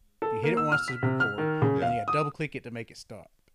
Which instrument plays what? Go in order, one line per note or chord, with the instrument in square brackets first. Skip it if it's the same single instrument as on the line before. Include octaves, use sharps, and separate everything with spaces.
[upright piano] A4
A#3
E6
F6
B6
C3
F6
D#3
C#3
F5
D#6